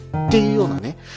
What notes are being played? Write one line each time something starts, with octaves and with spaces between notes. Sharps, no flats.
D#3
C#3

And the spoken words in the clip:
ていうようなね、